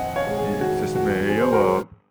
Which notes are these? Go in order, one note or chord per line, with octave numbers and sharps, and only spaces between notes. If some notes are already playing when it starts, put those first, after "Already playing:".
Already playing: F2 D#3 C4 D#5 F#5 G#5
C#5 F5
G#3
G#4
D#3 F#4
F2 F#4
C4 G#4
C5
F#4 A#4
G#3